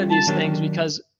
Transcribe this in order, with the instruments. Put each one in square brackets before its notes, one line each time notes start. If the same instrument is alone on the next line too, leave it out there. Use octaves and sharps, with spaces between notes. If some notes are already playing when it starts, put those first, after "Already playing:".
Already playing: [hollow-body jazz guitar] G3 C#4 F4 A4
[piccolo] A5
[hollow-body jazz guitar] D#3 F#3 A#3 D4 G4